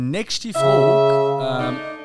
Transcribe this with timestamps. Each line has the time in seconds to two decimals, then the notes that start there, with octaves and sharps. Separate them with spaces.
0.55 C#3 E5
1.60 A3 D4 D#4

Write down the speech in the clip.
nächste Frage ähm,